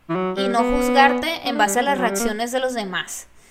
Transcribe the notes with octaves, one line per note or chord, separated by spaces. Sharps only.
E3
F#3
G3
B3
C#4
D4
G3
A#3
G3
F#3
G3
A#3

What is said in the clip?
y no juzgarte en base a las reacciones de los demás.